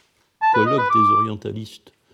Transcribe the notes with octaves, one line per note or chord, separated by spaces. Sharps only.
A5
B4
D#5
B4
D6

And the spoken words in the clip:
colloque des orientalistes,